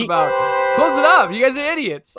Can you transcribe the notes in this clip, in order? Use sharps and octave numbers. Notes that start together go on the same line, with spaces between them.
G4 B4 C5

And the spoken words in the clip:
Right? about? Close it up. You guys are idiots.